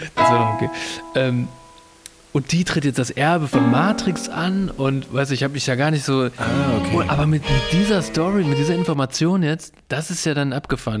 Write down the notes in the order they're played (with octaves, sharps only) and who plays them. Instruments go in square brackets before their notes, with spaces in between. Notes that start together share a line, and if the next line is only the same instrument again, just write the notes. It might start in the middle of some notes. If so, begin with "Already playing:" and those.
[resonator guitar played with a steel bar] B3 E4 E5 F5 G#5
G3 A#3 C4 C#4
[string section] G1 F2 C#4
G#3 A#4 D5 D#5 D#6 G#6
A2
A#4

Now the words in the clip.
Das wäre doch okay. Ähm, und die tritt jetzt das Erbe von Matrix an und weiß ich, ich habe mich ja gar nicht so. Ah, okay. Oh, aber mit, mit dieser Story, mit dieser Information jetzt, das ist ja dann abgefahren.